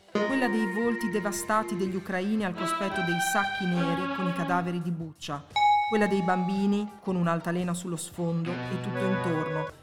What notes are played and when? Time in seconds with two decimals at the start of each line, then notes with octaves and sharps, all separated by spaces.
0.15 G#3 F4 A#4
2.57 E4
2.93 G5
3.77 C#4
5.56 G#5
8.46 B2
8.94 B4 C#5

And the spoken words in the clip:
quella dei volti devastati degli ucraini al cospetto dei sacchi neri con i cadaveri di Buccia, quella dei bambini con un'altalena sullo sfondo e tutto intorno